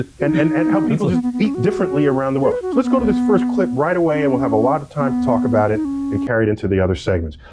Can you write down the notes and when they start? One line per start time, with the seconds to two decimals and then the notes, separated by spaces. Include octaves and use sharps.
0.19 F#4
0.26 D#4
1.12 B3
1.23 B3
1.33 B3
1.44 C#4
1.55 F#4
2.41 G#4
2.51 B4
2.62 F#4
2.73 C#4
2.84 B3
4.12 C#4
4.99 B3
5.74 D#4
5.85 C#4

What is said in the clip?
And, and, and how people just eat differently around the world. So let's go to this first clip right away, and we'll have a lot of time to talk about it and carried into the other segments.